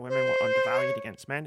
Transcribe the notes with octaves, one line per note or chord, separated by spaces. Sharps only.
C5
C#5